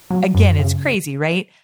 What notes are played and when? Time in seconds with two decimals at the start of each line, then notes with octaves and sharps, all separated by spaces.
0.10 F#3
0.35 F#2
0.59 C#3